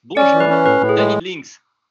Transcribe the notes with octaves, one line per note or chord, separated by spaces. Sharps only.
C#4 D5
E3
B4
C#4
A2 B4
A2
G#4
G#3